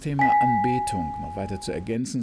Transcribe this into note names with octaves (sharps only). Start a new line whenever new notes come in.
G#5 B6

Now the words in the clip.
Thema Anbetung noch weiter zu ergänzen,